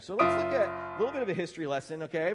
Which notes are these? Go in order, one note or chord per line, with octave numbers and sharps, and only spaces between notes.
F#1 F4 E5 D#6 D7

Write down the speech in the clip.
So let's look at a little bit of a history lesson, okay?